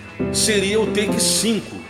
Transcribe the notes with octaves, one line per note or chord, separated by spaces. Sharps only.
E2 C3 E3 G3
G3
F3